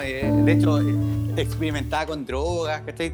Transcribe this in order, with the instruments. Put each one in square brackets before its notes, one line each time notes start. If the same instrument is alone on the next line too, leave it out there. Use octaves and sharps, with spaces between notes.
[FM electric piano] A2 D4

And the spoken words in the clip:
eh, de hecho, eh, experimentaba con drogas, ¿cachai?